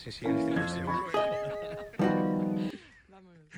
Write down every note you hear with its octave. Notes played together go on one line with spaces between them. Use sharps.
E3 A#3 C#4
F2 G#6
B5 C#6 G#6
G#4 D#5 D#6
D#3 F3 G3 B3 F#4